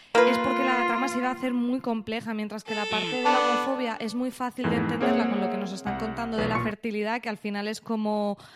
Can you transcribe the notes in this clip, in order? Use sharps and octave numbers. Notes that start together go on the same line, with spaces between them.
A#3 F4 B4
A4
B3 D4 A5
F2 G#2 E3 A3
A#3 C4 G#4 C#5 E5 F#5
C2 F#5
B1 E2 B4
A#2 F4 C#6 C#7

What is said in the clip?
es porque la trama se iba a hacer muy compleja, mientras que la parte mm. de la homofobia es muy fácil de entenderla con lo que nos están contando de la fertilidad, que al final es como